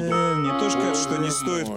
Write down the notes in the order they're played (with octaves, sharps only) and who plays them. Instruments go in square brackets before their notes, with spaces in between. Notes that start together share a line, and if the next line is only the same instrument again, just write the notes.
[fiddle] A#4 [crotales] D#6 E6 C#7
[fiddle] C#4 F4 [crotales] D#6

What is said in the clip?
да. Мне тоже кажется, что не «Боже стоит мой».